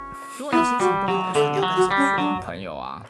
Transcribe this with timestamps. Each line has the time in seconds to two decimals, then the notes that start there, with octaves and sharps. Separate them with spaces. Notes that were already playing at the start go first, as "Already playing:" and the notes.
Already playing: C#4
0.52 B3 E4
0.80 G3 F#4
1.08 F#3 G4
1.35 D3 A4
1.55 G4
1.63 F#3
1.76 F#4
1.91 G3
1.97 C#4
2.18 F#3 D4